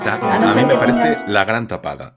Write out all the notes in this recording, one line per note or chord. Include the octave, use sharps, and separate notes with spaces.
F#3 F4
G3 A3 B3 C4
E3 F#4
D#3 A#3 B3
C#4 D#4 E4
E5 F#5